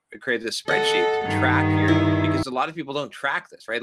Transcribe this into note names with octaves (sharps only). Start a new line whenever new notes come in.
A4 D#5 F#5
G2 D#3
E4